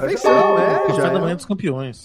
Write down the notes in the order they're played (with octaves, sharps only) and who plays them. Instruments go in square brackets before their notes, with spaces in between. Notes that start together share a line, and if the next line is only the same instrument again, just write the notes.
[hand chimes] G4 G#4 D#5 A5 C#6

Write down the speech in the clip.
refeição, Já- é, Café já da é. manhã dos campeões.